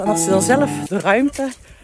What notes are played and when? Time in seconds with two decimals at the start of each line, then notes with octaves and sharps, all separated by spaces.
0.06 E3 E5 G#5
0.30 G#2
0.53 D3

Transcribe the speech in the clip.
En als ze dan zelf de ruimte